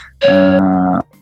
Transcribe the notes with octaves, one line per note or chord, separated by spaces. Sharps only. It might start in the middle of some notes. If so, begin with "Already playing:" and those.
C#5